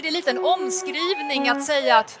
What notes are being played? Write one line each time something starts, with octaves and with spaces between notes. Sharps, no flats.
F#4
C#6
G#5
C#4
D#5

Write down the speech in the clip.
det lite en omskrivning att säga att